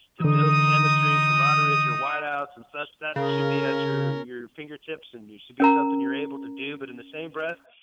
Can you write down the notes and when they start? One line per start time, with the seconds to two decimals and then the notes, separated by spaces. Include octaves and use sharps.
0.20 D3 E3 D#4 D#6
3.16 C#3 C#4 A#4
5.60 C#4 A#4 A#5